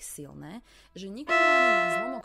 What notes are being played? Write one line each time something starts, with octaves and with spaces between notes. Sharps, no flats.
F4 E5